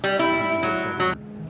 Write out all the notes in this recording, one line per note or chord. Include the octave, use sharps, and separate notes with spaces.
G3
E4
F#3
F#3